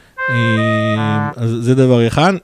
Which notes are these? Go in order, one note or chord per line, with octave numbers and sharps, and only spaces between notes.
C5
D#5
D3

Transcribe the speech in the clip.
אה, אז זה דבר אחד.